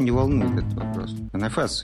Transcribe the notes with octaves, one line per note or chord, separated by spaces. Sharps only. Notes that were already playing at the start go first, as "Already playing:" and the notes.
G#2
F#2
G#2
B2
G#2
G#2
A2
A2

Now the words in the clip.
не волнует этот вопрос. NFS,